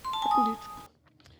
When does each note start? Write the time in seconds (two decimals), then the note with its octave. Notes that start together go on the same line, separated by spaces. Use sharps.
0.05 C6
0.13 A5
0.22 G#5
0.31 D#6